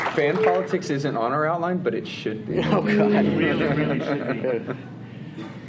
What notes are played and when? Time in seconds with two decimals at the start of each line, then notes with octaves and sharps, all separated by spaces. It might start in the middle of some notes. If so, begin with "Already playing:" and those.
0.21 A4
2.49 D#2
2.82 G#3
3.17 G1
3.52 D#2